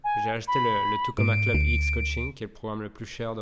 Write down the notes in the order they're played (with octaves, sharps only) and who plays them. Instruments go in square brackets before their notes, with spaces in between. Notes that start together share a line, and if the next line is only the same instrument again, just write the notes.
[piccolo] G#5
B5
[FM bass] G#2 [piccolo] D7
[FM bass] D2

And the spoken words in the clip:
J'ai acheté le, le Club X Coaching, qui est le programme le plus cher de